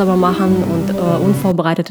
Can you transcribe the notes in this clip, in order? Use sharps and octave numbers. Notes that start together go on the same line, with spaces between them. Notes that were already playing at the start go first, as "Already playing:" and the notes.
B3
G4
E4
G2
C3
G3
D5
F#4
C#4
B2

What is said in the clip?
aber machen und äh, mhm. unvorbereitet